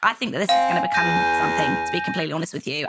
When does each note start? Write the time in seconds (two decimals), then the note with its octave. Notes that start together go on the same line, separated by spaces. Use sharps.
0.49 C4 F5 G#5
0.94 E2 G6 A#6 D#7